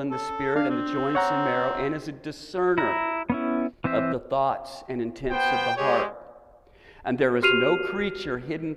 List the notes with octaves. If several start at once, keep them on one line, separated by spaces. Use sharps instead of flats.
A4
D4 F5
C4
C#5 F#5 A#5
E4 A#5
B3 C#4 E4
E3 C4 C5 E5
B3 C5 G5
G#3 G4 G#4 C#5
F#4 G4 F6 C7 D#7 F7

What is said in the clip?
and the spirit and the joints and marrow, and is a discerner of the thoughts and intents of the heart. And there is no creature hidden